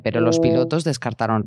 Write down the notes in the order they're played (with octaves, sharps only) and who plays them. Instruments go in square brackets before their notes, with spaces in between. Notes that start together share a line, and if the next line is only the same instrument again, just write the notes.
[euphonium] E3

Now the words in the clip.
pero los pilotos descartaron